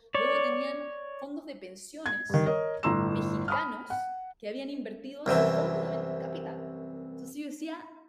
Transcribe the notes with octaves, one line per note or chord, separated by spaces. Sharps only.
C#5 D5
G#6
G2 D#3
A#4 C#5 D#5
G1 A2 A#5 C6 E6 E7
B5 D#6 F6
F#5
C2 F#2 C3 E3